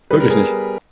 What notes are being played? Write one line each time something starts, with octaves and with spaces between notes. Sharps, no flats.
G3 B4
A#4
B3 G#4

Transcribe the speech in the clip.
Wirklich nicht.